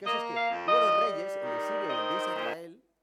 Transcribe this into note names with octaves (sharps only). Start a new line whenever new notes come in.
A#3 D#5
F5
F2
D#5
G3
D#3
C4 D#5
A#2